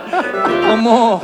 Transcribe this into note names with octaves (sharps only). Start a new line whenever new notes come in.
C2 F#3 B3
G3 G4 E5
D#2 F4 G4 E5 G5
A#5